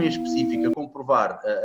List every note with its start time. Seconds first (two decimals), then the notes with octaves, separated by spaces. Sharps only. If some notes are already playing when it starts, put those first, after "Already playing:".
Already playing: B3 E4 F5
0.18 B3
0.23 E4
0.53 B3 E4 D5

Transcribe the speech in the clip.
em específico a comprovar,